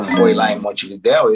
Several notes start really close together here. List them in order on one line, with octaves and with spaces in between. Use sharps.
C4 C#4 F#3 B4 A#3